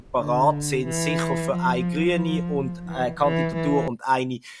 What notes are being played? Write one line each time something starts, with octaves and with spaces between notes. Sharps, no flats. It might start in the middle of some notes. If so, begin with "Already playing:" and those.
D3
E3
F3
E3
E3
E3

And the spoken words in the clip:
parat sind, sicher für eine grüne und äh, Kandidatur und eine